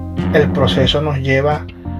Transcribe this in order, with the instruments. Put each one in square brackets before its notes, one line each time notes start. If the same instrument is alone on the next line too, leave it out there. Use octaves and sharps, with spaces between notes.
[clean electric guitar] F#2 F3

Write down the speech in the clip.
el proceso nos lleva